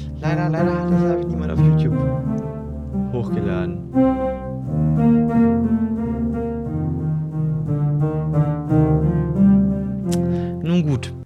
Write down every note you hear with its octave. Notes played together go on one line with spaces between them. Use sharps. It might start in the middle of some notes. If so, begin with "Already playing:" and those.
Already playing: D2 C3
D#3
D#2 F3
F3
D#2
D#3
D2 C3 C4
A3
D2 C3
G3
D2 C3 F3
C2 C3 C4
D#2
A#3
F2 C3 A#3
A3
D2 C3 A#3
A#3
F2 C3 D#3
D#3
C2 A#2 D#3
D3
D#2 D#3
D3
D2 C3 D#3
F3
D2 C3 G3
G3
F2 C3 F3
F2 C3